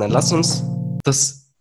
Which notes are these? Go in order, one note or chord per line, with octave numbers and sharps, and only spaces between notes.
A#2 C#3 F3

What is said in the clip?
Dann lass uns das